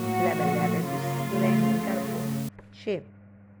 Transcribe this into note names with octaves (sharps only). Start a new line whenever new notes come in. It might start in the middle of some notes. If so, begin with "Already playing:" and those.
Already playing: A2 F#3 A#3 F#4
A#2 F3 A3
C#3 F#3 A#3 F4
C#3 F3 A3
C#3 F#3 A3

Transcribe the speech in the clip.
lebe-lebe kus claim di karko. Che,